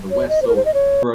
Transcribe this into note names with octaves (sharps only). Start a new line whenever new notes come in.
C#5
D#5
C5
A#4
C5
D#5
C#5